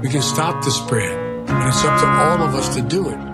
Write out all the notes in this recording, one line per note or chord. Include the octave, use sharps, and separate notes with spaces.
C#3
E3
G#3
G#3
G4
G#2